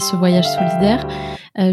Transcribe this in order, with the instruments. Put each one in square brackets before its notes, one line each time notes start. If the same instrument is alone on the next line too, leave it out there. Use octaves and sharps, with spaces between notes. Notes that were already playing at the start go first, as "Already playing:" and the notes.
Already playing: [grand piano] G3 C6 E6
G3
D3 E5
F5
G3 E5 G5
D2
G3